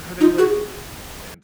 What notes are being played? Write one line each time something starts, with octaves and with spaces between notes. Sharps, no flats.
D#4 F4
F#4 G#4
G#4